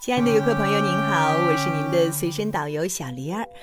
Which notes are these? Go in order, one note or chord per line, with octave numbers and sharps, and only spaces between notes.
D3 C#4 G4 G5 D6